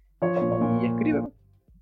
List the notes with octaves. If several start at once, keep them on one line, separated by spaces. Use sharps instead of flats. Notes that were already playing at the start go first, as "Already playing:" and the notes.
F3 C#5
A#2 C#5
C#5
A#2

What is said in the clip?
y escríbeme.